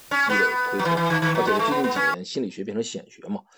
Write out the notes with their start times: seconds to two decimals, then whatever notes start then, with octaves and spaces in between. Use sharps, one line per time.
0.11 C#4
0.30 B3
0.79 F#3
0.85 E3
0.97 E3
1.10 D#3
1.22 D#3
1.35 F#3
1.47 G#3
1.59 A3
1.71 B3
1.84 B3
1.96 C#4